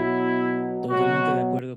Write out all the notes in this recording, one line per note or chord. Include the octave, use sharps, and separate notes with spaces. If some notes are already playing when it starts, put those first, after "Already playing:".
Already playing: B2 F#3 E4
B2 F#3 F#4